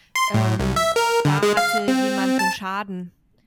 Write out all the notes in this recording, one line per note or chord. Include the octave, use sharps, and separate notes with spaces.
C6
A2
C2
E5
A#4
D3
G#3
F5
C4
A5